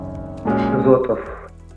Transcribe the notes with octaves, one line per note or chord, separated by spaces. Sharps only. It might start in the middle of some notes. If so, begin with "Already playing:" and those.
Already playing: G#1 F#2 C#3
A#2 G#3 C#4 F#4